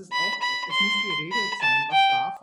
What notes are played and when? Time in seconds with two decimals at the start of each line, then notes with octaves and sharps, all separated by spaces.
0.12 B5
0.42 B5
0.71 C6
1.32 B5
1.61 A5
1.91 G5